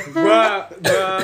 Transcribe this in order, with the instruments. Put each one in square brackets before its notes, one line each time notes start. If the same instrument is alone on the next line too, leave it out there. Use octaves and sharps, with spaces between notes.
[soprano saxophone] E4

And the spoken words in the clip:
Gua gua